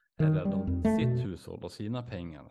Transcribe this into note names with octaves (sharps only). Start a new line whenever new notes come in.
D#3
G3
F2
A3
B2